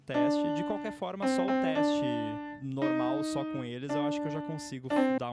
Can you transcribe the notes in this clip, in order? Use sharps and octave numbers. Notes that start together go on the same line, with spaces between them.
D4
C4
C4
D4
D#4
D4
D4
C4